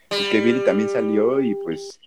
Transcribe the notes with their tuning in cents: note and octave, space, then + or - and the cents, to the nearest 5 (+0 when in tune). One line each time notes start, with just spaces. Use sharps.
G3 +20